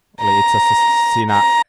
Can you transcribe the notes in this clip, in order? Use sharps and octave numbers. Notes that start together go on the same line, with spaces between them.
A#5
A#5